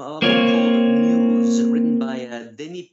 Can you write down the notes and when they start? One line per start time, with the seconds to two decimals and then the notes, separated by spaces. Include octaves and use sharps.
0.22 A#3 C4 F4 C#5